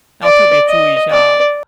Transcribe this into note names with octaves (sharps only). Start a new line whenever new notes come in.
D5
D#5
D5